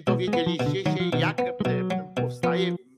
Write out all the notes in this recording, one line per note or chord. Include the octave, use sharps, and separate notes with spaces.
B2 G#3
G#3
B3
F3
B2
D3
D#3 F#3
F3
B2 D#3
B3
G#3
B2 F#3
F#3
B2
F3 B3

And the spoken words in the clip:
dowiedzieliście się, jak powstaje